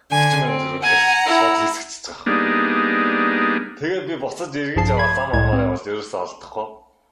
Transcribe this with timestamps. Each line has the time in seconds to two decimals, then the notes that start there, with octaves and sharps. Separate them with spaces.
0.11 D3 G#5
0.45 C4
0.83 F#5 G#5 A#5
1.26 E4
2.26 G3 A#3 B3 D4 D#4 G#4
4.76 A#1 G2 F3 G#4 A5 C7
4.97 B5 G#6
5.33 C2 A2 G#3 G#6
5.53 C4